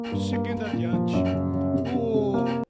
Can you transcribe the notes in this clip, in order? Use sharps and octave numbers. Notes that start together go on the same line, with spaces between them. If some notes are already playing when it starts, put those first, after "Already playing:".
Already playing: A#3
G2
A#3
A#3
A#2
F3
F#2
C#3
C#3
C3
C3
C3
A#3